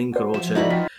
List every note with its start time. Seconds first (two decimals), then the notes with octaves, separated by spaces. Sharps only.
0.12 F#4 C5
0.34 F3 E5
0.55 A3 D#4 E4 F#4 D5 B5
0.70 F4 G5 B6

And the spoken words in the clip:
in croce